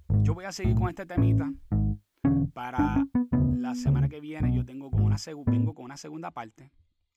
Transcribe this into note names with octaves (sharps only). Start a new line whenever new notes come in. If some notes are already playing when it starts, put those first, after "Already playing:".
G#1 G#2
B1 A2
A1 A2 C#4
G#1 G#2
E1 E2 D3 C#4
G#1 G#2 D4
C#4
B3
E1 D2 C#3 B3
D2 C#3
B1 B2
G#1 G#2
A2 B3